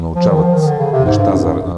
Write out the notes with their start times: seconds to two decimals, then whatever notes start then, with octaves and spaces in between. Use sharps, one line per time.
0.15 F3
0.28 D#3
0.41 F3
0.54 D#3
0.66 D3
0.79 C#3
0.92 C3
1.05 G#2
1.18 G2
1.30 F#2
1.43 F#2